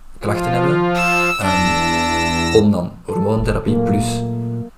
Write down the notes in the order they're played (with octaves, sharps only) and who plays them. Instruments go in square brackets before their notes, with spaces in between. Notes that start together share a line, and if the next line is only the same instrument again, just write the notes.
[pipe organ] F3 F4
[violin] E6
[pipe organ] E2 E6 A#6 [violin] D4
[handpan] A4
[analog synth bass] F1
[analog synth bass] A#2 [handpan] F#3 A3 A#3